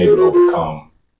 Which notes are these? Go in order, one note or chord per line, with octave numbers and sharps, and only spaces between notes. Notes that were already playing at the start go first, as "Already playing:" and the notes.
G#4
F#4
F4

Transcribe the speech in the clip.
able to overcome